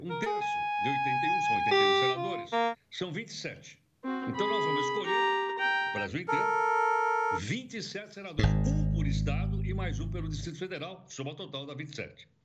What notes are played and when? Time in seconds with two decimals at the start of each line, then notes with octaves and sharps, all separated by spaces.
0.09 A#4
0.26 G#4
0.41 G#5
1.71 G4
2.17 F4
2.52 A#3
4.04 C4 F#4
4.34 G#4 B5
5.03 G4 A#5
5.58 G5 A#5
6.28 A4 A#4
8.39 G#1 G#2